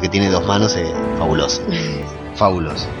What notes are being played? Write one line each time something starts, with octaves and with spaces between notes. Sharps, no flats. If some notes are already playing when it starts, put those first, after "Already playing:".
Already playing: F3 G3
B3 C4 E4 A4
E3 B3
A3 C4 E4
F3
A3 E4